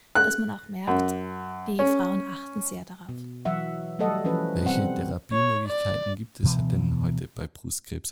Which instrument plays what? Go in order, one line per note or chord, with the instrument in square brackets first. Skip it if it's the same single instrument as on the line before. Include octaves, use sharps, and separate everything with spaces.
[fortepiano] F#6
F#2
C#4
[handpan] B2
E3 F#3 E5 F#5
F#3 G3 A3 A4 D#5 F#5
E3 F3 C#4 B4
B2 G3 C4 F#5
[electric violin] C#5
D5
[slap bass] D2 B2 E3 B3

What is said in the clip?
dass man auch merkt, die Frauen achten sehr darauf. Welche Therapiemöglichkeiten gibt es denn heute bei Brustkrebs?